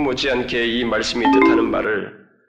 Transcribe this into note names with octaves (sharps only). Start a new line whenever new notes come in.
C#4
G4
E4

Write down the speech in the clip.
못지않게 이 말씀이 뜻하는 말을